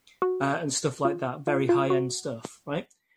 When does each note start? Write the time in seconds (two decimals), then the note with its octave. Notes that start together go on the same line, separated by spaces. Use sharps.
0.22 F#4
1.05 F4
1.47 F4
1.69 F4
1.90 F#4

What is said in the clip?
uh, and stuff like that, very high end stuff, right?